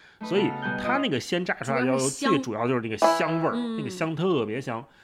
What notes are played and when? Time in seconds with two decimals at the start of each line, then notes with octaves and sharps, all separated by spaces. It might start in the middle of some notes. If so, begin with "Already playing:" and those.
0.20 A3 D#4 B4
0.35 C#3 B3 F#4 A4
0.50 F6
0.62 B2 G3 D#4 G#5 F#6 G6
0.84 F4 C5 D#5
3.02 E3 E4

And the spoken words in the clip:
所以它那个鲜榨出来的辣椒油最主要就是那个香味儿，嗯那个香特别香。